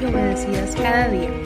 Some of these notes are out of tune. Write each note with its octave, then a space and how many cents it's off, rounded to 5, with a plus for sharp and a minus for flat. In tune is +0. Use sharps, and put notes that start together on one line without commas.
B3 +30
B3 +25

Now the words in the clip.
y obedecidas cada día.